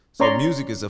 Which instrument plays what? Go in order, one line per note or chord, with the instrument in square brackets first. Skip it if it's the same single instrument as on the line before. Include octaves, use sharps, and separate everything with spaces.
[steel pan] C#4 C#5 D5 A#5 C6 C#6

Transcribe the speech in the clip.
So music is a